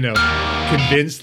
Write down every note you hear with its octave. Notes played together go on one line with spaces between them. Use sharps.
D#2 G3 A#3 F6
E2 B3 F5